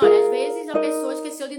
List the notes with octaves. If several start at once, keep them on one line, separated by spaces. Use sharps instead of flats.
F4 G#4 A#4 F5
D#4 A#4 D#5